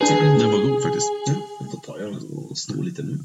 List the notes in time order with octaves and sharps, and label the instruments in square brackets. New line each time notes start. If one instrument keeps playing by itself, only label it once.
[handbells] D4 B4 [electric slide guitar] G#4